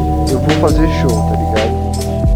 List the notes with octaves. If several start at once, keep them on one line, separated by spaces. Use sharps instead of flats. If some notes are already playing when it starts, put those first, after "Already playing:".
Already playing: D#3
D#3
E3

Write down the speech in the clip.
eu vou fazer show, tá ligado?